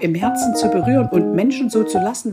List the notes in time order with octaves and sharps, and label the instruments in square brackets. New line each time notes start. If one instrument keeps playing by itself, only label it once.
[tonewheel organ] C4 [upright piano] F#5
[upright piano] F5
[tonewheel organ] D#4 A#4
[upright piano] F5
[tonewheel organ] A#2 [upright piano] F#5
[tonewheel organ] G#3 D#4 G#4
C4
D#4 A#4
[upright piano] F#5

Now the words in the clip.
im Herzen zu berühren und Menschen so zu lassen,